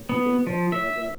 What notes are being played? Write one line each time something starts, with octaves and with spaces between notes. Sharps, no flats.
B3
F3
E5